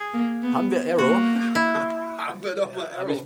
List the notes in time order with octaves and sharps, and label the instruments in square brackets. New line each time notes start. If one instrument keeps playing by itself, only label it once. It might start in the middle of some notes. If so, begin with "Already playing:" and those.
Already playing: [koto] G#4
[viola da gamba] A#3
B3
[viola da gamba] A#3 [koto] F#4
[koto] E4